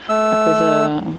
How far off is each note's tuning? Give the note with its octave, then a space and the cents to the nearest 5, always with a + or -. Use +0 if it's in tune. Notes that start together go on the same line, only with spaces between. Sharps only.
A3 -25 E6 +0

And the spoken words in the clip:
a coisa,